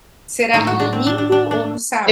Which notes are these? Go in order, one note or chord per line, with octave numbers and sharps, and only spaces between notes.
A2 A3 D#4
F#4
D4
C4
D4
D4
D4
D4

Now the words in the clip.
Será no domingo ou no sábado?